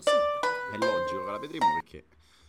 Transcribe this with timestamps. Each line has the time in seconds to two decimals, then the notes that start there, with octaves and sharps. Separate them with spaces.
0.07 D5
0.43 B4
0.82 C5
1.61 A#5